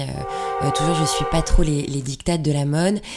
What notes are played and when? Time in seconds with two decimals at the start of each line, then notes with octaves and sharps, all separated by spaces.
0.16 G4 A#4 C5 F#5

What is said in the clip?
euh, euh, toujours, je suis pas trop les, les dictates de la mode.